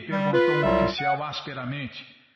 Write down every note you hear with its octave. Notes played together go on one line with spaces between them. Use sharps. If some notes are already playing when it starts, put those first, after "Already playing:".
G3
F4 B4
C2 F#3 G3 F4 E5
F#5